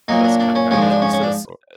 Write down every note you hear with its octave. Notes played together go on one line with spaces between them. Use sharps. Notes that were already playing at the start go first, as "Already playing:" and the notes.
A#2 F#3 A#3 D#4
D4
D4
C#4
G#2 F3 G#3 C#4
D4
D4
C#4
C#4
D4